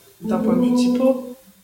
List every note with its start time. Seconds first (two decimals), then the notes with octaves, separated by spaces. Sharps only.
0.24 A3
0.32 C4
0.40 A3
0.48 B3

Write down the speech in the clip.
d'un point de vue typo?